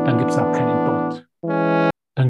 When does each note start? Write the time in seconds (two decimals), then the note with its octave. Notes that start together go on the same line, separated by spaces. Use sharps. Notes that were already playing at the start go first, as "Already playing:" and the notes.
Already playing: A2 E3 B3 D4
1.44 E3 G#3 C#4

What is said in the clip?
dann gibt es auch keinen Tod. Dann